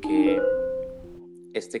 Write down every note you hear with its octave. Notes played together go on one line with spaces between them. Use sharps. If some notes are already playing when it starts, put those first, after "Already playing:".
D#4
D4
B4
C5